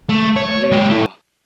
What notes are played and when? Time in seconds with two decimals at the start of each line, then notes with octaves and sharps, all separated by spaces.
0.09 A3
0.36 C#5
0.72 G#3 G4
0.90 A3 E4